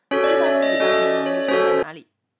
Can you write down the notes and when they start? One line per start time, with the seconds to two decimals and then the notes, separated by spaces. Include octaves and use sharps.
0.11 C#4 F#4 A4 C#5
0.24 D5
0.29 C#5
0.46 E5
0.62 D#5
0.80 C#4 F#4 A4 D#5
1.03 D5
1.26 C#5
1.49 C#4 C5
1.51 F#4 A4